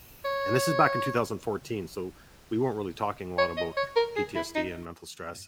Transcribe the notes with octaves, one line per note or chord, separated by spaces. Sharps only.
C#5
C#5
D#5
C#5
A#4
G#4
E4
D#4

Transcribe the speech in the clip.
And this is back in 2014. So, we weren't really talking a lot about PTSD and mental stress.